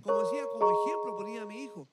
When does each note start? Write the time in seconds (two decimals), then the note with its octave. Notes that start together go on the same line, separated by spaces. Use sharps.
0.08 A#4 C#5 A#5 C#6
0.61 G#4 D#5 A#5 C#6